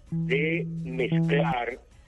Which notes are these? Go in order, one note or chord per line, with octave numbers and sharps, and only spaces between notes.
E3
E3